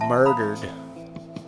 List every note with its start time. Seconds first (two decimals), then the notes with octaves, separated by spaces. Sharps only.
0.01 E5 A5
0.25 F5 A#5 B5 D#6